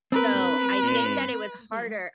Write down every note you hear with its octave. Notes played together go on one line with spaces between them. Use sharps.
C4 A#4 B4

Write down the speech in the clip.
So Mhm. I think that Mm. it was harder.